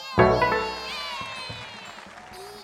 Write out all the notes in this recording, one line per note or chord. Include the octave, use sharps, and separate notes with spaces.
B1 B2 A3 C#5
B4
A4